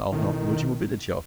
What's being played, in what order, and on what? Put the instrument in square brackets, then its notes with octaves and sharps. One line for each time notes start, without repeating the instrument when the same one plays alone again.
[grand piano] B1 A2 E3 A3 C#4 [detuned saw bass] D#3